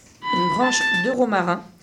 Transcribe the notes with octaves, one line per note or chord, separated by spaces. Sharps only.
B5
A5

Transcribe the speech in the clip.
une branche de romarin.